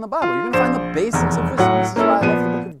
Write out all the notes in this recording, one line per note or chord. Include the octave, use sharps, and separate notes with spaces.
F4
A#1 C5 E7
F1 E2 A#5
A2 F#3 F#5
A#3 C#4 E4 A4
A#2 F3 B3 D#7